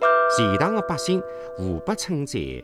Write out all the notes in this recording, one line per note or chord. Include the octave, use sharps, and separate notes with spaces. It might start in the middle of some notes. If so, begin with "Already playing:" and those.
B4 E5 D6 F6 G6